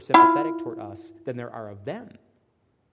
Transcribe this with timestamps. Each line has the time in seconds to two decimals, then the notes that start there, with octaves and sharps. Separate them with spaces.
0.14 E4 F4